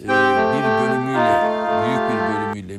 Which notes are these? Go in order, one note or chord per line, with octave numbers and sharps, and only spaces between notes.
C4 G4 G5
A3
A3
G4
D#4 F4 F5
A3
A3
G4
A4